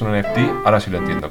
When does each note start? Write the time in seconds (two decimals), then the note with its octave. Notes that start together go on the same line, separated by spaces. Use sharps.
0.24 D3 F3 B3 E4 A4 E5
0.35 F4
0.47 G4
0.95 E3 G3 C4 G4